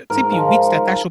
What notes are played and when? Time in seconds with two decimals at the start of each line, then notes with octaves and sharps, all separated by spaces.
0.10 G#2 A#4
0.32 F3 G#3